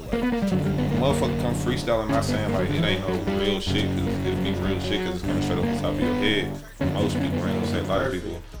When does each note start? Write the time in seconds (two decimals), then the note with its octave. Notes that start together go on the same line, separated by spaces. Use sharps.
0.13 A#3
0.23 B3
0.32 A#3
0.42 G3
0.52 F#2 D3 F#3
0.65 G3
0.78 B3
0.91 A#3
1.11 A#3
2.09 D3 C#4
2.13 G2
2.28 B3
2.49 A#3
2.59 F#3
2.69 D3
2.78 E3
2.88 F#3
3.08 F#3
3.27 G3
3.67 F#2 C#3
4.06 A#3
4.25 F#3
4.36 F#3
4.46 G3
4.65 G3
4.84 F#3
5.23 G2 D3
5.63 A#3
6.02 B3
6.81 D3 C#4
6.84 F#2
7.00 B3
7.15 B3
7.20 C#4
7.32 B3
7.46 A#3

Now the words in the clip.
Like when a motherfucker come freestyling, I'm not saying like it ain't no real shit, cause it'll be real shit, cause it's coming straight off the top of your head for most people. I ain't gonna say a lot of people,